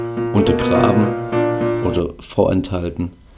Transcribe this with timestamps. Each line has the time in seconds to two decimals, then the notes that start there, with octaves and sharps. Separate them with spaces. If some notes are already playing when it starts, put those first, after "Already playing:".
Already playing: A#2
0.17 A#2
0.38 A3
0.46 B2 A#3
0.60 B3
0.74 B2 F4
1.03 A#2
1.32 A#2 D4
1.61 A#2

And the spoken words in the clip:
untergraben oder vorenthalten